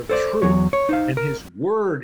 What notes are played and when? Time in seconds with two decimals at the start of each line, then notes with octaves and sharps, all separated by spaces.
0.09 A4 C5 D5
0.42 E2 F#3 C#5
0.73 C#5
0.89 D#4 C5 F5
1.17 A#4